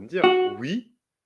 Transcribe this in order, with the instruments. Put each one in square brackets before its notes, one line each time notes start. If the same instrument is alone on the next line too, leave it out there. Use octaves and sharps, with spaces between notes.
[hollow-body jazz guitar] F#4